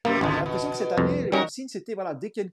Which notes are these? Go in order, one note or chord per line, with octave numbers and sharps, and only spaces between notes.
F#2 C3 G3 A#3
G#1 C#2 G#2 B2 D3
B2
C2 F2
G3 C#4 D#4 F#4 A#4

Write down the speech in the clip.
on a l'impression que cette année, les consignes, c'était voilà, dès qu'il y a une